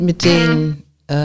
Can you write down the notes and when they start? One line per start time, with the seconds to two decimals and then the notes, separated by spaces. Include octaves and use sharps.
0.23 B2
0.29 C#4
0.34 A#3